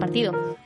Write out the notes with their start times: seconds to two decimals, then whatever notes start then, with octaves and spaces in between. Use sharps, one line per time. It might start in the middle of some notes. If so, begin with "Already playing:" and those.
Already playing: D#3 F3
0.33 A#4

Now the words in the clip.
partido.